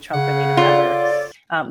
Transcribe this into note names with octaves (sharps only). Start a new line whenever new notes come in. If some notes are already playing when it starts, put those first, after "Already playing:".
C#3 F#5
F4 A4 C#5 D5